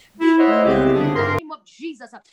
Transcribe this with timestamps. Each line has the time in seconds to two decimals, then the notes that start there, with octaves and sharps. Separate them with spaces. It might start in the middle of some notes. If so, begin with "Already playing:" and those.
0.21 E4
0.39 C5 C#5 D#5 E5 F#5 C6
0.65 C2 C#3 B3 C4 G4
0.94 D3 D4 G#4
1.15 G2 A#4 C6